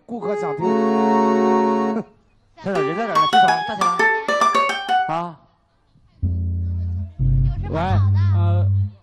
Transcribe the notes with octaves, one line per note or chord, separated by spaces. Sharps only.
G#4
C#3 A3 F#4 A#5
G4
C#6
F#5
G#5
D6
A4
D5
D6
C#5
G5
F#5
F2 G#3
G1 C3
F1
G2 G#3